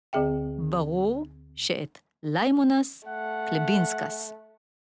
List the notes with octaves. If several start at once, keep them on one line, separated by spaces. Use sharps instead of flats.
D2 D3 C4 G#4 E5 G5
A3 F#5